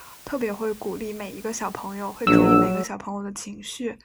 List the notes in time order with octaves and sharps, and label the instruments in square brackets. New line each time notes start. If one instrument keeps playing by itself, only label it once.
[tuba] A#1 [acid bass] F#3 [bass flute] D4 [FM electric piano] E6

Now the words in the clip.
特别会鼓励每一个小朋友，会注意每个小朋友的情绪。